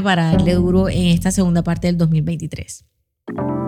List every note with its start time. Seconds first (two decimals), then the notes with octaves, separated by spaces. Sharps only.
0.32 F1 F#2 F#3 G3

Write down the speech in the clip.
para darle duro en esta segunda parte del 2023.